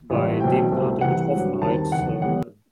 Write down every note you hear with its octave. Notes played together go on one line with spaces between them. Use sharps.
A1 A2 G3
B1 B2 A3 C4 G5
C2 B2 A3 C4
C2 C3 E3 F#5
G2 F#3 C4
D#2 D#3 G3 C4 A5
F#1 E2 D#3 F#5
E3 G3 B3 F#5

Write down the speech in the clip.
bei dem Grad der Betroffenheit äh,